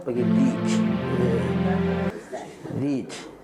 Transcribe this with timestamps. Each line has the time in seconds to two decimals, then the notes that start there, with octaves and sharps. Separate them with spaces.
0.12 A2 F3 A3
0.46 A#2 F3
0.81 F2 C3 F3 G3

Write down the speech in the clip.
panggil Dij. Dij.